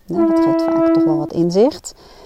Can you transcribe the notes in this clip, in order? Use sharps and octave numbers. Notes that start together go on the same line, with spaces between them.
E4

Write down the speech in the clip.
Hè. Dat geeft vaak toch wel wat inzicht.